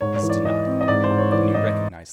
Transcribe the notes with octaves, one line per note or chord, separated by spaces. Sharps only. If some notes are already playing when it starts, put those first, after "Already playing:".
G#2 C#5
C#5
E3
D5
E3 D#5
C4
D#5
G#2 D5
C5
G#2
C#5
E3 D5
E3 D#5